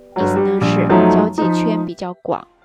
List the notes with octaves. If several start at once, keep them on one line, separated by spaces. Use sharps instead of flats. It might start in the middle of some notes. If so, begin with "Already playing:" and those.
G1 F#3
G3
A#1 G3
F#2 F3 F#3 A3 C#4 D#4
F3 D#4